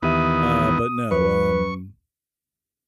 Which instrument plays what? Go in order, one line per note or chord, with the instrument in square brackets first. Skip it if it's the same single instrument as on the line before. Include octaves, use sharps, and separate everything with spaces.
[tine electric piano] D#2 G4 E5 [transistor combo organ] D#3 E3 B3 [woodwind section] D#6
[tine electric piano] D#2 F3 [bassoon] B4 [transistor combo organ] C#6